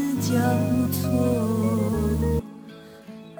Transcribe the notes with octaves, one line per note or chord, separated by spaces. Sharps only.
G#2 D#3 F#3 A#3
F5
D#5
F#2 C#3 F#3 C4
D#5
G#2 F3 A#3
C#5
C5
D#2 D#3 A#3 G#4
A#4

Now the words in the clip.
叫错。